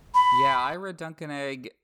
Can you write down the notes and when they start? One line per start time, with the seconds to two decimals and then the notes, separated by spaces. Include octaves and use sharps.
0.15 B5